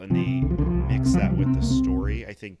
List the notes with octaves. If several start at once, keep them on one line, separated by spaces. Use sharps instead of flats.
C3 F3
C3
C2 D3
F3
C2 D3
F3
C2
C3
C2 C4
F3
C3 G3
F3
C3 D4
C4
C2
A#3
C2 C4
C2
C2